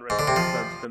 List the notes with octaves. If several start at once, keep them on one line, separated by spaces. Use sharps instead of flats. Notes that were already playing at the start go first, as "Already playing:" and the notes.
G#2
D3
C3
F3